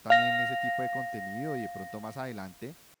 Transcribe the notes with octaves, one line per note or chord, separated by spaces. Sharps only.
F5 A#6